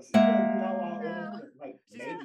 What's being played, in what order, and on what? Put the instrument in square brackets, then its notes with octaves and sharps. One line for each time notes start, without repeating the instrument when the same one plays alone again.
[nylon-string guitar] G#3 A#3 E5 F#5